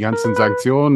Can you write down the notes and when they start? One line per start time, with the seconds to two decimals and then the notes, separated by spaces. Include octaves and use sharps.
0.13 A#4
0.24 B4
0.36 B4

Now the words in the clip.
ganzen Sanktionen,